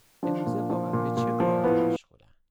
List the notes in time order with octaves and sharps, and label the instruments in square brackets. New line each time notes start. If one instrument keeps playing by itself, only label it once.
[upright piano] F3 D4
A#2
F3
A#2
A#2
F3
A2 B3